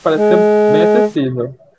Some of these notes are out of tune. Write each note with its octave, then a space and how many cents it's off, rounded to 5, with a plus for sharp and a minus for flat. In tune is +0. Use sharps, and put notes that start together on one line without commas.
G#3 +25